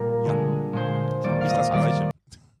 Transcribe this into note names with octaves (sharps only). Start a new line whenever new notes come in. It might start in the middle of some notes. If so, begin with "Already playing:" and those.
Already playing: A#2 G3 A#3 A#4
D3 G#3
A#2 G#3 C5
D#3 G3 A#3 D5
F5
D#5
D#3 G3 A#3 D5